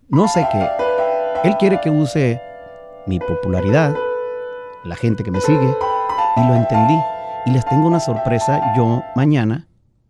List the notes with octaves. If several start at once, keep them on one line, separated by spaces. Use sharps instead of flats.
B5
F5 A5
F5
E5 G5
D5 F5
B4
E5 G5
E5 G5
D5 F5
B4
B4
A4
B4
B4
B4
A4 C5
G5 B5
B5
F5 A5
E5 G5
E5 G5
F5 A5
F5 A5
E5 G5
E5 G5
A5
G5
F5 A5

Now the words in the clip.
No sé qué. Él quiere que use mi popularidad, la gente que me sigue, y lo entendí. Y les tengo una sorpresa yo mañana,